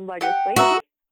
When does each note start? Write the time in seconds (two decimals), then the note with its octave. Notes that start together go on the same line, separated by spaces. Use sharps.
0.21 G4 F#5
0.56 B3 F#4 E5 A#5